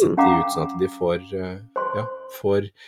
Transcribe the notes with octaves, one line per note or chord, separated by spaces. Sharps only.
C#4 F5 F#5 A#5 D6
C5 C6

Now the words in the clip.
sett de ut sånn at de får, eh, ja, får